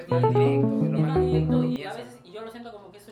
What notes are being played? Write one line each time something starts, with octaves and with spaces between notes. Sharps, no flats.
B2 B4
A4
B2
G#4
C#4
A3
D#3
D#3
D#2 F#4
D#3
B3